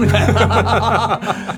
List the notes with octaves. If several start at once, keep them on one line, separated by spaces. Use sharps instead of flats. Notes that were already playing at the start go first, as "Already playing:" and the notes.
Already playing: F#2 C#3 G#3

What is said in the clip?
みたいな。